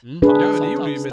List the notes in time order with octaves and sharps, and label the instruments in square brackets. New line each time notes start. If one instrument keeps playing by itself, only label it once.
[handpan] D4 G#4 B4